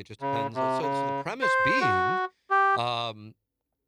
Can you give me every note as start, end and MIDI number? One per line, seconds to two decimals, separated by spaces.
0.21 0.47 49
0.55 0.80 48
0.82 1.21 49
1.42 1.79 72
1.81 2.25 66
2.50 2.75 67